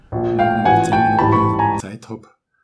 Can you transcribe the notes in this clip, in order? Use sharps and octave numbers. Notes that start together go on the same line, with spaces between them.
A#1 A#2 F3
F5 G5
A1 G#2 F3 F#5 G#5
G5 A5
A1 G#2 E3 G3 A5 B5
B5 C#6
G#5 A#5